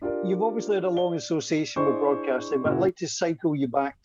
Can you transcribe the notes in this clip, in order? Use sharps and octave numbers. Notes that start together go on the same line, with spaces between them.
D4 F4 G4 A#4 D5
D5 G7
D4 E4 G#4 C5 D#5 C#6
A#2 C#3 E4 F#4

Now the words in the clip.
You've obviously had a long association with broadcasting, but I'd like to cycle you back